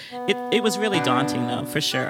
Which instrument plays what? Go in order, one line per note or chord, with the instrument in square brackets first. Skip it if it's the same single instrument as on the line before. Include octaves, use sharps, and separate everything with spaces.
[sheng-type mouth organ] B3
[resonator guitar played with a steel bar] B2 D4
[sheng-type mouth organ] G4 F#6